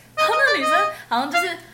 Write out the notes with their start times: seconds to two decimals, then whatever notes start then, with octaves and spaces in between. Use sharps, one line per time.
0.18 D#5
0.32 D#5
0.46 D5
0.62 D#5
1.34 F5